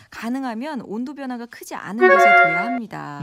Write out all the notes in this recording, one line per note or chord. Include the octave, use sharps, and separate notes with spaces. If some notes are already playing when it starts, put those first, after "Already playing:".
F#4
C#5
F5